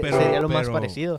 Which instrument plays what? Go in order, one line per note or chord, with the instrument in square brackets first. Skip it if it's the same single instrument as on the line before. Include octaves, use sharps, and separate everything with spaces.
[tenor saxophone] E3 [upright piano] G4